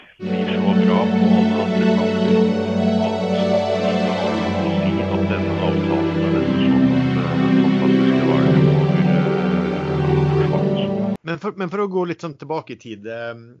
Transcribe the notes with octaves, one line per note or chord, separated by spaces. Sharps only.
G2 F#3 A3 F#4
A4
E5
F#5
G2 F#3 A3 F#5
E5
D5
C5
F#2 E3 G3 E4
D4
E2 C3 G3 C4
F#4
F#4
E4
E2 D3 F#3 G4
F#4
A2 G3